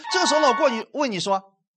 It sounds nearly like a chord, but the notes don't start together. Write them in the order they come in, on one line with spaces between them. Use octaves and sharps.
A#5 A5 C#6 F#5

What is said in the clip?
这个时候呢，我过去问你说